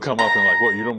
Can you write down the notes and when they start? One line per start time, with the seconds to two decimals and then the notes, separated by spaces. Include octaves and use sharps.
0.19 A#5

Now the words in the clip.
come up and like, what, you don't